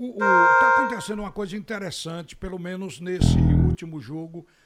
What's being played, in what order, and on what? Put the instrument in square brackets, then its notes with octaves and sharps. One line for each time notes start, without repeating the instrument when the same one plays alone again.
[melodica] A#4 C5
[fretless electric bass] E1